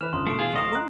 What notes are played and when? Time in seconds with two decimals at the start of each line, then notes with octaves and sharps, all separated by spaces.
0.01 E3 B4 F6 E7 F7
0.13 G1 C#3 C6 D#6
0.27 B2 A3 C7 D7
0.39 E3 F4 G#4
0.53 D1 A3 D#5 F5
0.72 A#5 F#6